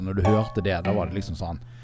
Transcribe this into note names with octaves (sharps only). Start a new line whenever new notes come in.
C#5 D#5 G5 G#5 C#6
G2 F#3